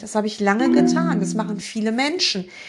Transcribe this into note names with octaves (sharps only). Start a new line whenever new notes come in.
E4
B3
F#4
F3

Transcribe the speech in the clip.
Das habe ich lange getan. Das machen viele Menschen.